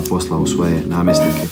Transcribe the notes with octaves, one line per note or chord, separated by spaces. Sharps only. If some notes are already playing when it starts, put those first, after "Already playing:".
Already playing: C#2 B2 F#3
C#2 B2 F#3 C#4
D#2 D#3 A#3 C#4 D#5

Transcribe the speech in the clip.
poslao svoje namjesnike